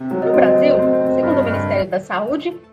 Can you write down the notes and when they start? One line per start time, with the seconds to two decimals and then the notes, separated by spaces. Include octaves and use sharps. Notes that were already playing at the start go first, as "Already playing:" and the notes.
Already playing: C3
0.11 F#3
0.22 D#5
0.33 C4
0.39 D#5
0.56 C4
0.79 C4
1.00 C4
1.23 G2
1.46 G2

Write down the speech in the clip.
No Brasil, segundo o Ministério da Saúde,